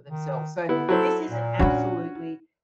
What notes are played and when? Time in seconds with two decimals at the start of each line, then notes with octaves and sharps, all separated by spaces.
0.09 D#3
0.69 D3 B3 E4
0.89 F#3 E4 A4 C5
1.31 A#2
1.59 C#4 D4 F4 F#4 B5